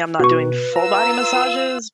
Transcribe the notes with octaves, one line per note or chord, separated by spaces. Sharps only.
B2 F#4 B4 C#6
F4 A#5 E6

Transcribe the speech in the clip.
I'm not doing full body massages,